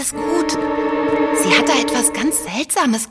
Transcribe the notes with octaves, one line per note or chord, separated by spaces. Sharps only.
D4 D#4 A4 A#4 C#5